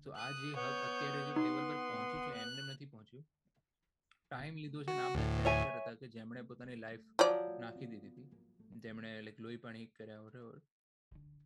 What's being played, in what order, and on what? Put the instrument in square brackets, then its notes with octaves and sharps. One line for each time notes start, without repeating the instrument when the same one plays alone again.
[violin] D#6 F#6
[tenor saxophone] B3 [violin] C#5 G6
[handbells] D#4 [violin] C6
[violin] F#6
[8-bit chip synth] F#4
D2 A2
[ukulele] C#5 E5 G#5
[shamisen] F3 F#3 D5